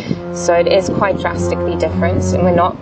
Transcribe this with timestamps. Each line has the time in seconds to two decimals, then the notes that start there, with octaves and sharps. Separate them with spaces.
0.11 F2 F3
1.30 F2 F3
1.90 F#2 F#3